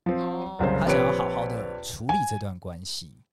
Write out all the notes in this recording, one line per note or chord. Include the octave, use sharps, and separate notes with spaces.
F3 C4
F#1 C2 C#3 C5
A#1 C4 G4 B4 C#5 D7
G#5